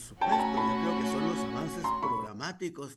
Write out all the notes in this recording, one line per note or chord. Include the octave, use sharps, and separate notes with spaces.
A3 C#4 F#4 G5 A5
A5
G#5 A#5
A5 B5
A#5 C6
B5 C#6